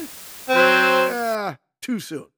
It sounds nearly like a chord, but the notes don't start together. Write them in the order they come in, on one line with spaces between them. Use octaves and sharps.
C4 C5 F#3